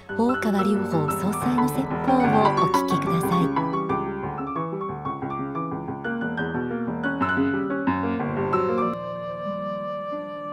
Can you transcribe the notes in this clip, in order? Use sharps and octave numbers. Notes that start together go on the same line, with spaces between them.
G2 F#6
G2 E6
F#6
F#3
A#3 E6
G2
G2
E1 E6
E1
D6
D2
D3 B5
E1
E1
C#4 G5
G1 F#5
G5
G2 B5
F#3 C#6
C#4 B5
G1 C#6
G3 D6
C#2
C#6
C#3
E3 B5
G3 C#6
C#2 D6
G3
D2
C#3 E6
D6
E3 C#6
G3
C#6
D2
C#2 C#6
C#2
D6
C#3
E3 D6
C#2
C#2
A#3 F#6
E1 F#6
E2 G6
B2
A#3
E1
C#4 F#6
F#2 E6
F#6
C#3
G3
C#4
F#2
A#3
G1
G2
F#3 E6
A#3
D6